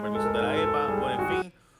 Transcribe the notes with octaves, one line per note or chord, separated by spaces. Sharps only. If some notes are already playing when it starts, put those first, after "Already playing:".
Already playing: G#3
A4
A#4
G#2
A4
G3 G#4
F#4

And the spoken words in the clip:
permisos de la EPA, bueno, en fin,